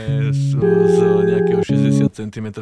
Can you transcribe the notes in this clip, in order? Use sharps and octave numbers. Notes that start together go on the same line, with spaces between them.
C#3
F3 G4 G#4
C#3 G#3 C#4